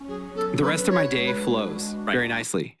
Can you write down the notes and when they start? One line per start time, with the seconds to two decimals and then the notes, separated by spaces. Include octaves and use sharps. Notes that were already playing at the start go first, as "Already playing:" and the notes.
Already playing: C#4
0.08 F#3 G#4
0.35 B3 A4
0.63 D4 B4
0.90 F#4 C#5
1.17 G#3
1.26 B4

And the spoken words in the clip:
the rest of my day flows Right. very nicely.